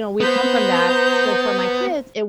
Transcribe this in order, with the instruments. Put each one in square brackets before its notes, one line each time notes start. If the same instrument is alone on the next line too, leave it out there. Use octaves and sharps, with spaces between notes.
[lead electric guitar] B3 [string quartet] C5 A#5 G6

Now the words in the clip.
know, we come from that. So for my kids, it